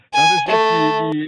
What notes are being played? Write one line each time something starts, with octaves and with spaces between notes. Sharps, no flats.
G#5
A3